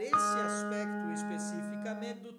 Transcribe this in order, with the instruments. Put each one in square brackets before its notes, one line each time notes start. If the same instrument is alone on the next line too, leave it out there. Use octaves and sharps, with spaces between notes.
[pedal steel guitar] G#3 D#6